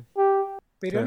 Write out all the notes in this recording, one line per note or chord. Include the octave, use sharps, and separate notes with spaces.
G4